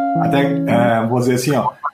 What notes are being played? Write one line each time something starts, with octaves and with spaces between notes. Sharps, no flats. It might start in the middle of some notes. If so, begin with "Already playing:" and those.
Already playing: C#4 F5
E3
C#4
G3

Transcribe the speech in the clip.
até uh, vou dizer assim, ó,